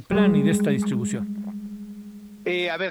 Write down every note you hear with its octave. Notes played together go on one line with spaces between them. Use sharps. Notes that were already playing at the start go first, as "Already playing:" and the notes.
G3 G#3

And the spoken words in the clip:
plan y de esta distribución. Eh, a ver,